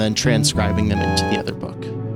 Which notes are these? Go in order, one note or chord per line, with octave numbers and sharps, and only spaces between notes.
D3
F2 E4
G2 G#5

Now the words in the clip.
then transcribing them into the other book.